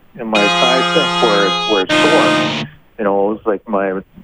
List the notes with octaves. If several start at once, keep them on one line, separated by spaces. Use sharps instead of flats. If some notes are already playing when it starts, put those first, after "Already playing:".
F3 G#4
D2 A#2 F3 D#4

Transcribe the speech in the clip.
in my tricep where it, where it's sore. You know, it's like my